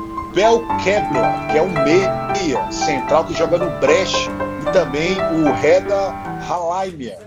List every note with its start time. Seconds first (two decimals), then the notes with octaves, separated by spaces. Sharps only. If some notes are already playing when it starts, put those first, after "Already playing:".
Already playing: A2 C6
0.17 C6
0.30 A2
0.44 A5
0.70 G2 A5
0.96 G5
1.10 D3 E5
1.23 G5
1.49 A3 G5
1.76 E5
1.90 C3
2.02 E5
2.29 G3 G5
2.55 A5
2.68 A2
2.81 G5
3.08 G2 E5
3.35 E5
3.47 D3
3.60 D5
3.87 G2 C5
4.14 C5
4.27 G2
4.40 C5
4.66 E2 D5
5.05 G3
5.19 E5
5.46 G2 G5
5.85 G3
6.25 E2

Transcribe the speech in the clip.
Belkebla, que é um meia central que joga no Brecht, e também o Reda Halaimia,